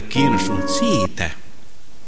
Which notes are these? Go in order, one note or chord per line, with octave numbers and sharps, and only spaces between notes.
G2 F#3 A#3 C#4 A#4
C#5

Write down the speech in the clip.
kiinnostunut siitä,